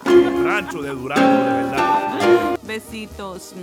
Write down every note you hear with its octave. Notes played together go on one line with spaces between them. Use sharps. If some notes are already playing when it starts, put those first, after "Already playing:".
C#4 F4 C6
G3 C4 C#4 C5
G3 D4 A5
F4 A#4 D5 F5